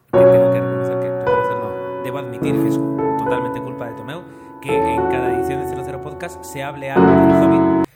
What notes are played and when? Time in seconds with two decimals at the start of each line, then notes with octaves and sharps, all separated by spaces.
0.13 B2 F#3 C#4 C#5
1.27 B4
2.42 C#3 E3 A3
2.98 A4
3.26 B4
4.68 E2 E3 C#4 A4
4.98 F#4
5.26 F#4
6.96 F#2 C#3 F#3 A3 F#4
7.08 E4
7.30 E4